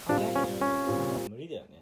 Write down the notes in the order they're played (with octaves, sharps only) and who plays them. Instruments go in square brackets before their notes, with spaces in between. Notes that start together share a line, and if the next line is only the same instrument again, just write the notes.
[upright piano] A#2 G3 C4 F4 [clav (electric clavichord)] D4
[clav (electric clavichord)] C#4
C#4
[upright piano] A#2 G3 C4